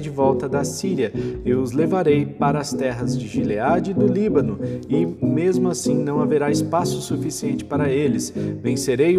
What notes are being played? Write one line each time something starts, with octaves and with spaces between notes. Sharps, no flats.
F#2 C#3 G#3 B3 F#4
F#2 D#3 F#3 B3 G#4
B2 G#3 C#4 F#4
B1 B2 F#3
G#2 G#3 B3 F#4
B2 G#3 D#4 G#4
F#1 F#2 C#3 G#3
D#2 D#3 G#3 C#4
B1 B2 B3 G#4
C#2 B2 B3
D#2 C#3 B3
B2 G#3 D#4
B1 B2 G#3 B3
F#1 F#2 C#3 B3 F#4
B1 B2 B3
B2 B3 G#4
B1 B2 F#3 D#4
B2 B3 F#4
B2 G#3 B3 F#4
B2 G#3 B3 G#4
G#2 D#3 G#3 B3 D#4
C#2 B2 G#3 B3 F#4
B1 B2 F#3 C#4
B2 G#3 D#4
G#1 F#2 D#3
B1 B2 F#3 D#4 G#4
G#2 D#3 G#3 D#4 F#4
F#3 C#4 G#4